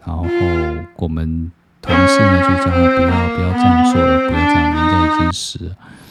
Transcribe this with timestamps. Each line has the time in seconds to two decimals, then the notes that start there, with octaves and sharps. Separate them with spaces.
0.25 F4
1.88 C#4
2.70 C4
3.11 A#3
3.53 B3
3.93 C4
4.34 D4
4.75 D#4